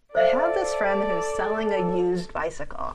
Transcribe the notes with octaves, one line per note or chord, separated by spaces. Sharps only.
A4 C5 D5 E5 F5